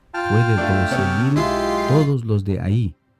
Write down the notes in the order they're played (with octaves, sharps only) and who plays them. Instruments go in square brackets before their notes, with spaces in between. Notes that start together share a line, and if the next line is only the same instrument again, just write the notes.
[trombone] F4 [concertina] G5 A5 F6
[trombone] A3 [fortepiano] D4 F4
[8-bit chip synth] C3 [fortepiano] B3 C#4
[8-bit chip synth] B1 F4 C7 [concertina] G#3 [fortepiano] E4 [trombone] G4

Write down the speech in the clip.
fue de doce mil, todos los de Ahí,